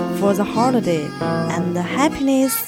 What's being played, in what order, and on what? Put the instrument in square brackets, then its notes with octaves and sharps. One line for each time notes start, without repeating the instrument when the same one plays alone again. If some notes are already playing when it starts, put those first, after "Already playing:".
Already playing: [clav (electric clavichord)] F3 [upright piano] A3 C4 E4
[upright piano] C#3 F#3 A#3 D#4 F#4
[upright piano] A2 F3 A#3 D4 F#4 [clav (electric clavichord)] E3
[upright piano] F#3 B3 D#4 F#4 B4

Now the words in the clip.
for the holiday and happiness